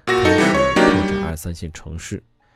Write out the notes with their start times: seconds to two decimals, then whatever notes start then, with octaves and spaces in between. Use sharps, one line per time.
0.07 A#2 F#4 A#6
0.25 D#4 A4 C#7
0.38 C3 E3 G3
0.55 C#5
0.76 F#3 A#3 D4 D#4 G4
0.90 G3